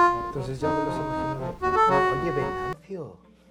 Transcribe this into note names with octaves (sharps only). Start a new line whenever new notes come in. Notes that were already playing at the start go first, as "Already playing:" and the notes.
Already playing: F4
A#2
F#3
F2 D#4
C3 F3
F2
C3 F3
D#2 F#4
A4
C#3 F#3 F#4
D#2
C#3 F#3